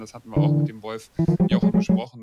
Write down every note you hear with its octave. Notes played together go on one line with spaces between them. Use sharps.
D3 E3
E3
D#3 F3
F3 G3
F#3 G#3
F#3 G#3
F#3 G#3
F#3 G#3